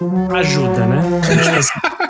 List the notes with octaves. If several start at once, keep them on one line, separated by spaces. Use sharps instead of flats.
F3
F#3
F#3
F3
E3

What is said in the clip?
Ajuda, né? Tipo assim,